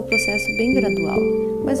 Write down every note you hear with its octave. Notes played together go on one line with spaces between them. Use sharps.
D7